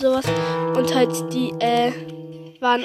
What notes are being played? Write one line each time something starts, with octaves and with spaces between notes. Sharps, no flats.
D#3 E3